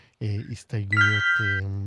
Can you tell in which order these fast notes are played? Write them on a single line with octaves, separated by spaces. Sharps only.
B6 F6 G6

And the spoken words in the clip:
הסתייגויות